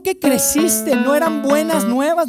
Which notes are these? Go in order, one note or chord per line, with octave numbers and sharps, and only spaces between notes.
C#4
A3
B3
A3
A3
G3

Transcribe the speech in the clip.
que creciste no eran buenas nuevas,